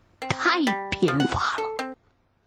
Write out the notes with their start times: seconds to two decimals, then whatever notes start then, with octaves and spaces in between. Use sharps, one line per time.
0.22 C4
0.67 G3
1.08 F3
1.20 F#5
1.58 A4
1.79 C4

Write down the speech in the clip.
太贫乏了。